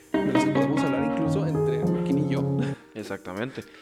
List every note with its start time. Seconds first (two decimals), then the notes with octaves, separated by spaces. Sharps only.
0.14 G3 D#4
0.35 D#4
0.41 C#3
0.55 C#4
0.69 D#4
0.77 C#4
0.97 A#3
1.25 D#3
1.55 G#4
1.83 F3
2.10 C#3
2.38 C#3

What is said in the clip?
de los que podemos hablar incluso entre Luquín y yo. Exactamente.